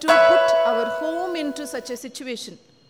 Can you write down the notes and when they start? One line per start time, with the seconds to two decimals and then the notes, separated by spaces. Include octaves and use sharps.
0.08 B4 C#5 E5 B5